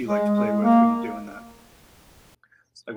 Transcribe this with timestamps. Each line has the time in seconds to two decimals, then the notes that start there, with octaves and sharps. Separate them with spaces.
0.06 G#3
0.34 G#3
0.61 A#3